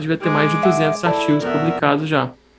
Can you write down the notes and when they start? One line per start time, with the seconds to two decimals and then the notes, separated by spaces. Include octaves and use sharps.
0.21 G#3 D6
0.63 E5 F#5
1.06 E4 A4 D5
1.42 F2 B2 A#4 E5 F#5